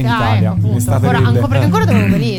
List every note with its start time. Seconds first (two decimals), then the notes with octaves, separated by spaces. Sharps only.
0.10 B3
0.25 G#2
0.40 F3
0.57 G#2
0.72 B3
0.88 G#2
1.03 F3
1.19 G#2
1.35 B3
1.50 G#2
1.67 F3
1.82 G#2
1.98 B3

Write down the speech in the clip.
Eh, in ah, Italia. ecco. L'estate Ancora- del- ancora- perché ancora devono venire.